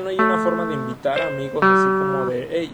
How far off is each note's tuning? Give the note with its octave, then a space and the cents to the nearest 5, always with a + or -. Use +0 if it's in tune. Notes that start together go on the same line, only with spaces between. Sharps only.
A3 -5
C5 +10
G3 -45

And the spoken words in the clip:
no hay una forma de invitar a amigos así como de, hey,